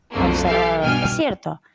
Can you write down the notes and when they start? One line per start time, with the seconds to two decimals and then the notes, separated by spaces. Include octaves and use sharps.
0.12 B1 F2 D3 A3 A#3
0.44 G4 A4 E5 F5
0.82 G2 B2 D4 G5 G#5 F6